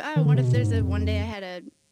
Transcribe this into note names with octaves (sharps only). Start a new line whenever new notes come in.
D#3
D3
C3
B2
A2
G#2
F#2
F2